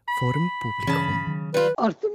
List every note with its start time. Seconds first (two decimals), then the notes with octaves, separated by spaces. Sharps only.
0.08 B5
0.87 G2 C#3 E3 A5
1.27 D#3 F#3
1.54 G3 F4 B4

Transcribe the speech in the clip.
vor dem Publikum. Also